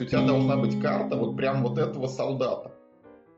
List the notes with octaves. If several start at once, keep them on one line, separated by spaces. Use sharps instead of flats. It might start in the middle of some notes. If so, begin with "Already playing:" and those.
C3 G#3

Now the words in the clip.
у тебя должна быть карта вот прям вот этого солдата.